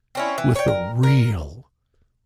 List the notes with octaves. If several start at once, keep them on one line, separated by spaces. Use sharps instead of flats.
C4 C#4 E4
E3
C#5 G5
A#4
A#4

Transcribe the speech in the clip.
with the real